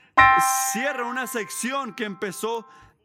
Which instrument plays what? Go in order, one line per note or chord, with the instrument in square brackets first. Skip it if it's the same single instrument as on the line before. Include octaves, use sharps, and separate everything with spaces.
[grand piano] G5 C6 E6 A6 A#6 D7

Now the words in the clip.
cierra una sección que empezó